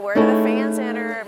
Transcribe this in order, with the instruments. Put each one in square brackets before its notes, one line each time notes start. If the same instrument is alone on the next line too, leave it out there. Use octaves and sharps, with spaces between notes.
[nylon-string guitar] A3 C#4 D#4 E4 G#4 A4